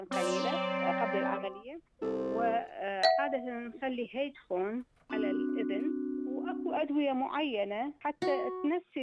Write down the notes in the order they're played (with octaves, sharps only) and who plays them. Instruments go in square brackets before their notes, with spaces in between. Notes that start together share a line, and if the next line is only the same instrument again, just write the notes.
[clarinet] F#3 [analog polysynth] C4 D5
[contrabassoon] C2 [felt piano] A4 [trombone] C5
[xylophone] E5 F#5
[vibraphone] C4 D4 F#4
[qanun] F#4